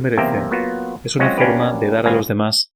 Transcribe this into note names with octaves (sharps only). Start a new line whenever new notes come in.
B1 E2 C3 A#3 E5 G5
F#3 A#3 B3 F4 F#4
F#3 G#3 C4 C#4 F4 F#4
A#3 C#4 D4 F#4 G4 B4
G#1 G#2 C4 B4 F5 G#5